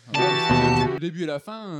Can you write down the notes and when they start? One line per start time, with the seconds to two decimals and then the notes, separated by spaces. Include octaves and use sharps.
0.16 E3 F#4 G4 A5
0.50 D#2 B2